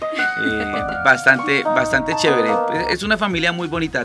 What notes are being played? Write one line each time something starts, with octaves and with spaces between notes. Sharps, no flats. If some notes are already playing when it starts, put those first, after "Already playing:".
D#5
F#5
D5
F5
C#6
D#4
A5
B3
A#3